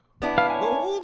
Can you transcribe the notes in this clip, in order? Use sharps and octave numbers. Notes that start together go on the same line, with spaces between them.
B3 D4 E4
B4 F5 F6
C#5 G#5